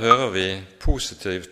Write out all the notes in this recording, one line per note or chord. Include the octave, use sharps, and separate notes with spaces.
D#6